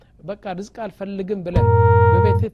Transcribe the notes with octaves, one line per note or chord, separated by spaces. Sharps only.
F#2 A2 A#4